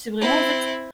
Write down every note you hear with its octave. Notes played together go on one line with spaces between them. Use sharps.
C4 E4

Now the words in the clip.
C'est vraiment, en fait,